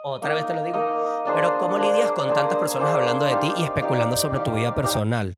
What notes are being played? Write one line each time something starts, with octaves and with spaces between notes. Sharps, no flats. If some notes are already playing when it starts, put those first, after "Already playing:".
Already playing: D#5
A#3 D#4 A#4 D#5
A#3 D#4 A#4 D#5
A#3 D4 G#4 C5
A#3 D4 G#4 C5
A#3 D4 G#4 C5
A#3 D4 G#4 C5
D#4 G4 D5 F5
D#4 G4 D5 F5
D#4 G4 D5 F5
D#4 G4 D5 F5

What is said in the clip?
Otra vez te lo digo. Pero, ¿cómo lidias con tantas personas hablando de ti y especulando sobre tu vida personal?